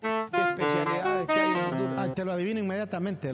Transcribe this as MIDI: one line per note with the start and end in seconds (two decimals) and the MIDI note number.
0.03 0.21 57
0.33 0.51 65
0.61 0.83 50
0.85 0.97 50
1.04 1.20 66
1.29 1.53 63
1.55 1.69 53
1.71 2.12 48